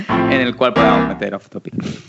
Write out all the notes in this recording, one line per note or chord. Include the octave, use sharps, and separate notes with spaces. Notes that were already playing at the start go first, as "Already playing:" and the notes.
A#1 A2 F3 C4
C2 C3 E3 A#3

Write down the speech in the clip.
en el cual podamos meter off topic.